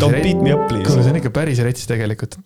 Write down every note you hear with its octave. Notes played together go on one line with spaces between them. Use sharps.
F2 G3
A4
F#2 B2